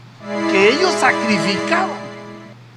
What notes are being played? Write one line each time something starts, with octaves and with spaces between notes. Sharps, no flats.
G#3 E4 D5 B5 C7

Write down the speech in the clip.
que ellos sacrificaban